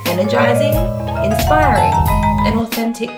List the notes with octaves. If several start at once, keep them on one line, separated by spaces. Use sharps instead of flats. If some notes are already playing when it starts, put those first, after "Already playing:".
Already playing: G#2
G#3
A#2 C#5
C#5
A#2 D5
G#3 D#5
A#2
E2
E2
C#3 E5
E2 F5
F#2 F#5
D#3 G#5
F#2 A5
D#3 A#5
G#3 B5
G#3 A#5
G#3 B5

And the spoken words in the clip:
energizing, inspiring, and authentic